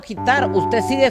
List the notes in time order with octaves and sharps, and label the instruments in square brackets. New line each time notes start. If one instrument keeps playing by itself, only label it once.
[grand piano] G2 [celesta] A5
[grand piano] G2 [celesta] F#4
[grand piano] G2 [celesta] A5
[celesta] F#5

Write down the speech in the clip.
quitar. Usted sigue